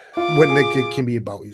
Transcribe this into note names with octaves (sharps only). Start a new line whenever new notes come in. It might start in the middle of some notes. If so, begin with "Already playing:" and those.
F4 D6
G#4